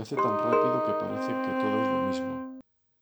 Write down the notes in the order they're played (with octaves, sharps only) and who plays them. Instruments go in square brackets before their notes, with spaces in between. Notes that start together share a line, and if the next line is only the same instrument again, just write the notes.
[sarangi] D#4 [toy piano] G4 C6
[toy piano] G#4 A#4 C6
[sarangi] C4